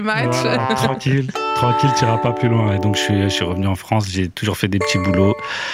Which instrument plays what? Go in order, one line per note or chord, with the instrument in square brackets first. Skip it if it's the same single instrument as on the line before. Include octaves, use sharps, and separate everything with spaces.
[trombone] E4
C3
[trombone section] D4 F#4 [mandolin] A4
[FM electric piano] A4 D5 C#6 C7